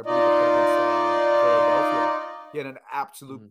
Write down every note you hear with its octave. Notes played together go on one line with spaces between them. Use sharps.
D#4 F4 D5 D#5